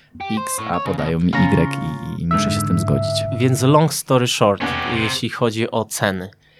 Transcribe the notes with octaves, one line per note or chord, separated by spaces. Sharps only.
G4
C5
A2
C#5
C#3
B2
C#3 F4 C#5 A#5
G#2 D3 E5
F1 E2 C#4 G4 F#5
C3